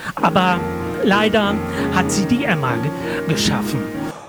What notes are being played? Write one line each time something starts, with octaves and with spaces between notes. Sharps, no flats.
D#3 G#3 C#4
F2 F3 A#3
A#2 A#3 D#4
A#2 G#3 D#4
F2 D#3 A#3 C#4
F2 C#3 G#3 C#4
D#3 A#3 D#4
D#3 A#3 C#4
A#2 F3 C#4
A#2 A#3 D#4
G#2 G#3 D#4
A#2 A#3 D#4
D#3 C#4